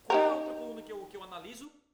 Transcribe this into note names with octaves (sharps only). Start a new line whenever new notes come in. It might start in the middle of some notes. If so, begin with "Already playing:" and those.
D#4 G4 A#4